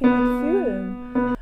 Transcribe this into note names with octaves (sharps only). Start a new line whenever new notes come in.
B3
B3